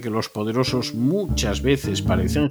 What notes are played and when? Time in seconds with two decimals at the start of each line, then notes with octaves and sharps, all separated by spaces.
0.68 D3
1.29 C#2 D3
1.84 G2 D#3
2.06 D#2 A2 C#3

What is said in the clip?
que los poderosos muchas veces parecen